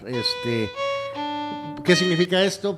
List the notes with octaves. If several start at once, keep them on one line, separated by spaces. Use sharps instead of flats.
B4
C#5
D4
D#5